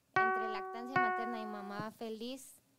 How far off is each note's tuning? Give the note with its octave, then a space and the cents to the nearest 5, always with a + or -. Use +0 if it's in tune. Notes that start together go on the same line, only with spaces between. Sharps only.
F#4 +35
F#4 -10